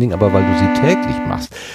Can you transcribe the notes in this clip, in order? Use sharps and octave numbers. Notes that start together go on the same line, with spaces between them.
B3 D4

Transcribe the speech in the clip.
Dingen aber, weil du sie täglich machst.